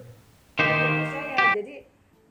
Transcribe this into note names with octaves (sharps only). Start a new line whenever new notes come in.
D#3 A#3 G4 C5
G4